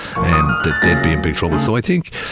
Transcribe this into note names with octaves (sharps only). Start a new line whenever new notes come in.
A#2 F3 A#3 C#6
D#6
F6
F#6
A6
C#3 F#3 A#3 A#6
C#3 A3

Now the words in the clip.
um, they'd, they'd be in big trouble. So I think,